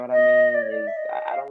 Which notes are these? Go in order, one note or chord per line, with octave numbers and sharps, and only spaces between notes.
D#5
D5
C#5
D5
E5
D#5
F5